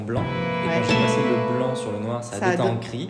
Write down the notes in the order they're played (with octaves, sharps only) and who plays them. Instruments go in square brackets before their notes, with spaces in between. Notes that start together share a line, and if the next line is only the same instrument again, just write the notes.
[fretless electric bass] G#2 C3 F3 [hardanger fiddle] A#3 B4 [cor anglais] E4
[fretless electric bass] B2 G#3 [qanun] A3 E5